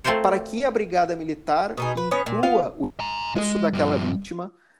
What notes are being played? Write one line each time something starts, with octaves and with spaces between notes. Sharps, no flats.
A3 C4 F4 A#4 C5 C#5
B2 D#4 G#4
B4
B3 C#4 C#5
A#2
B3 F4 F5
G#5 A#5
G#3 D#5
G2 F3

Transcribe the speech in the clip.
para que a Brigada Militar inclua o preço daquela vítima